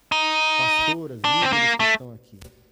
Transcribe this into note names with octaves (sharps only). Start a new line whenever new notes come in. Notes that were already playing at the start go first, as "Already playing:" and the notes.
D#4
D4
C4
A#3
A3